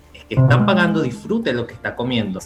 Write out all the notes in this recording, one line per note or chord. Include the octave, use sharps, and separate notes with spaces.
C3
B2
G#3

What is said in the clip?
que está pagando disfrute lo que está comiendo.